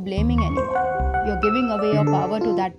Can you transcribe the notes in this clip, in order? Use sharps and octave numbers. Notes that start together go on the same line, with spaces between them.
D#2
C#6
C5
F#5
C2
F#5
E6
D5
D3
A4
F4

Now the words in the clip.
blaming anyone. You're giving away your power to that